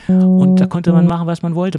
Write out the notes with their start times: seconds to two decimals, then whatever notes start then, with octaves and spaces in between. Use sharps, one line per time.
0.09 F#3
0.88 F3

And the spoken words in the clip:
Und da konnte man machen, was man wollte.